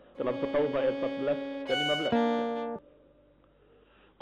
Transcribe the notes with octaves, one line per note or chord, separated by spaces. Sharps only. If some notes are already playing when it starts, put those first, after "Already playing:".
C#4
F#5
A#3 D4